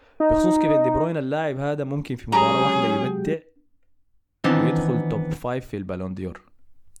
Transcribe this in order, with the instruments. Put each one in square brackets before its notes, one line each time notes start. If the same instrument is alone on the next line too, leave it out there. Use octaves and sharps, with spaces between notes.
[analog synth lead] D#4
[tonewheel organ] F#3 G#3 G4 [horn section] C#4 [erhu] G#4 [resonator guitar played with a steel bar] A#5
[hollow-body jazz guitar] D#3 E3 B3 C4 D4 D#4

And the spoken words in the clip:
بخصوص كيفن دي بروين اللاعب هذا ممكن في مباراة واحدة يبدع ويدخل top five في البالون ديور.